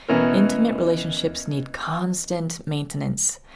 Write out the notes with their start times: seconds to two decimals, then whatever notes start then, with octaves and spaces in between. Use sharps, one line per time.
0.09 B2 E3 C#4 A#4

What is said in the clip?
Intimate relationships need constant maintenance.